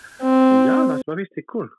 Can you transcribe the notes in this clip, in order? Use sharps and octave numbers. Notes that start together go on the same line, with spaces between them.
C4